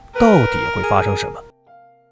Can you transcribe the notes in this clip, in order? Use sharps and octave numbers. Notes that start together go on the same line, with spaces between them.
A#4 B4
G#4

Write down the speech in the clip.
到底会发生什么。